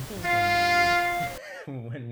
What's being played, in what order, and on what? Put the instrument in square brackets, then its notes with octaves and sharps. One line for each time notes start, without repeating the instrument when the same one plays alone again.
[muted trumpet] F4 [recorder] F5